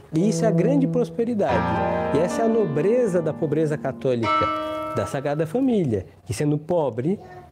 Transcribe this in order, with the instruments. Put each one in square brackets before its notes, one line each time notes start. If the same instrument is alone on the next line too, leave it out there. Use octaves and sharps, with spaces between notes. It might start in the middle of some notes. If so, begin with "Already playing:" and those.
[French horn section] E3
[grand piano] F2 F3 A#4 [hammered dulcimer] G3 G4
[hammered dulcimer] A#2 G#3 G5
[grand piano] D4
[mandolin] D#4 D5 E5